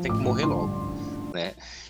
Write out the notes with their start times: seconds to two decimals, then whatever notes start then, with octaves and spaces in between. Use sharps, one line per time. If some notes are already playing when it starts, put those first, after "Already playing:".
Already playing: F3
0.09 A1 D6
0.26 A1
0.42 D3 C6
0.60 G2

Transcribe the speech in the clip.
tem que morrer logo, né?